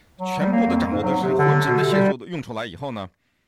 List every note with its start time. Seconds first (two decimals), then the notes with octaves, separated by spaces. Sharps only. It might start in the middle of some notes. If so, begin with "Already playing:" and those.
0.20 F#3
0.39 G3
0.52 A#3
0.67 F2
0.91 G#2
1.03 F#3
1.23 C3
1.38 D3
1.68 B2
1.80 C3
1.91 G3